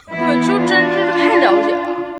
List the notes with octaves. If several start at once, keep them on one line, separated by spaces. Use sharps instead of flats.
E3 B3 E4
D4 F4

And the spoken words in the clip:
对，就真是太了解了。